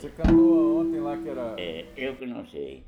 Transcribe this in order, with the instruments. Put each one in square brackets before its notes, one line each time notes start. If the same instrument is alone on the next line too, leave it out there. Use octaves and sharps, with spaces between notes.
[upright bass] G3 E4